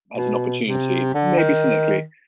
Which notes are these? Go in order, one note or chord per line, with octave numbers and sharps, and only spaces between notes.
B2
C3
D3
D#3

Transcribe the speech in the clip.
as an opportunity, maybe cynically